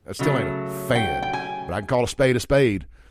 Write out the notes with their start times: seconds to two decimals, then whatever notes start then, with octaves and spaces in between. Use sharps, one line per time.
0.19 C#3 F#3 A3
0.95 G5
1.22 G5
1.33 G#5